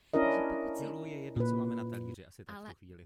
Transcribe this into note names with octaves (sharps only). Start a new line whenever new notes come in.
C#4 D4 E4 A#4 D#5
A#2 B4